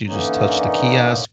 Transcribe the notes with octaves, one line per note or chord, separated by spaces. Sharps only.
D3 E3 A#3 C#4 D#4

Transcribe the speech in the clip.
You just touch the kiosk.